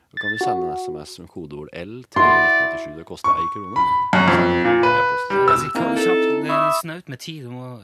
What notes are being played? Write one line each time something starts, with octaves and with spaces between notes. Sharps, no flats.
A6
F#4
E4 F#4 D5 C6
C#6
B5
F#2
F2
A#2
B4
G3
E6
A#3 C4 D#4 E4
A4
E5 B5 C#6 D#6